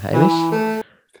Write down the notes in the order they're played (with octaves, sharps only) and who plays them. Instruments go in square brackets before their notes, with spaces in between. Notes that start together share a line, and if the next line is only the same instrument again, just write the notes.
[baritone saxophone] E3
A3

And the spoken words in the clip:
Hamish.